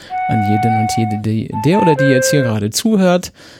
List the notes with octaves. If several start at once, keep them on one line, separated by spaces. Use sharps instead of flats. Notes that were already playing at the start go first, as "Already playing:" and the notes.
F#5
A5
A5
C5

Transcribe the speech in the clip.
an jeden und jede, die, der oder die jetzt hier gerade zuhört.